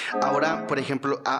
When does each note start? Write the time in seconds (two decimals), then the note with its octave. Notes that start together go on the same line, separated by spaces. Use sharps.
0.12 G#3 B3 D4 G#4 C5
0.42 A3
0.73 F3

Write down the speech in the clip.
Ahora, por ejemplo,